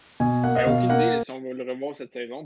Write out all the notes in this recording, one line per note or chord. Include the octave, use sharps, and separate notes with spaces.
B2 G#5
A#3 F#5
D#5
B2 F5
A#3 F#5